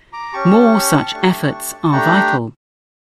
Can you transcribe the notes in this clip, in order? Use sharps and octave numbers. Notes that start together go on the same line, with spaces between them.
A#5 D6
C#4 G4 A5 C#6
A3 D4 G4
A3 D4 G4 G5 A#5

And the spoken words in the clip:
More such efforts are vital.